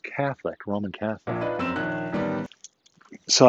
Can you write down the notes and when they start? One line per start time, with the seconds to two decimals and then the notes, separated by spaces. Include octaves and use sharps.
1.27 A#1 A#2
1.41 D4 D#4 F4 B4
1.58 F1 F#2 C4 E6 E7
1.76 A#1 D#3 C#5 F#6
2.13 A1 D#3 G3 B3 D5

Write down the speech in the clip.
Catholic, Roman Catholic. So,